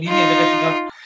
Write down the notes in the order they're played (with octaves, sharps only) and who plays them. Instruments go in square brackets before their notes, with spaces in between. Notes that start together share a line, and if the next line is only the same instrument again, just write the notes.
[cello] D#4 [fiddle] F4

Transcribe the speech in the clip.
Linie gerettet hat,